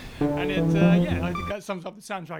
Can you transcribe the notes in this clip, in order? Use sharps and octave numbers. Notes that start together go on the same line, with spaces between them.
D3
E3
F3
F2
D6